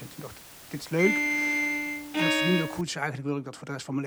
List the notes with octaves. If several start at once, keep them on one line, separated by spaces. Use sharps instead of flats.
D4 C7
D#4 C#5